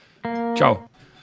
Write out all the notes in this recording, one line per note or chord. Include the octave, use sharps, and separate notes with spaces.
A#3